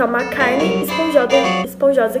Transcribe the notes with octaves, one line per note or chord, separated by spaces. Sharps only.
A4
A2 G#3 F4
C2 F#3 A#4 G#5
D4 E4 G#4 C5 B5
G#4 A#4 B4 D5 F5 G5
F3 F#3 F#4 G#4 D5 F#5